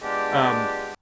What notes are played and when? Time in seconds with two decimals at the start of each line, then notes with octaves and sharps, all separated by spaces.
0.02 G#3 B3 D4 F4 G4